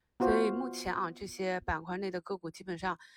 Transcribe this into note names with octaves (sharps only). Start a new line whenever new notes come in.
B3 F4 F#4 C5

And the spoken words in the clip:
所以目前啊，这些板块内的个股基本上